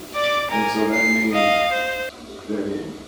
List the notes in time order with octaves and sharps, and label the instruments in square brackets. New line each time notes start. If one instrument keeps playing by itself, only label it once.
[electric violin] D5 D6
A#4 G#5
C7
D#5 F5
C5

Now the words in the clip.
And so that means that in